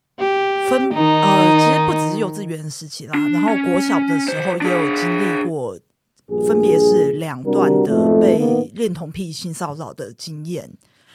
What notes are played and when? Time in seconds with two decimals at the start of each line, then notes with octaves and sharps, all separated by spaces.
0.20 G4
0.94 D#3 D#4
3.14 D4
3.48 C#4
4.28 B1 C5
4.61 D4 G#4
6.31 A#1 G2 G#4
7.45 C3 G3 D4 F#4 A#4
7.87 F2 G#2 B2 A3
8.38 D#3 A#3 B3